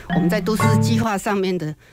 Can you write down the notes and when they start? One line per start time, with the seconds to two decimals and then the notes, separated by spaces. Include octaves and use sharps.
0.10 F3 G3
0.60 A2 D3 A3 A4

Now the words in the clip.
我们在都市计划上面的